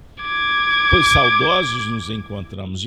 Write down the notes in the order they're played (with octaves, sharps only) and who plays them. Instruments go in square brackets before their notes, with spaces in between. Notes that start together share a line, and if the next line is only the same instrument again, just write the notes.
[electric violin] D6 G#6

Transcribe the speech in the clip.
Pois saudosos nos encontramos